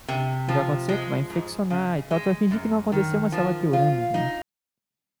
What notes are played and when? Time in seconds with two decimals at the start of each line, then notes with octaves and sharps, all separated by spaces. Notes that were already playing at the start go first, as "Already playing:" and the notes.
0.08 C3
0.48 F3
0.89 G#3
1.30 G#2
1.70 C#3
2.11 G#3
2.51 F#2
2.92 D#3
3.32 F3
3.73 F4
4.14 D#4